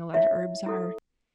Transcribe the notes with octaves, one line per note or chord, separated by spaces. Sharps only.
E4 C#5 E5
E4 A4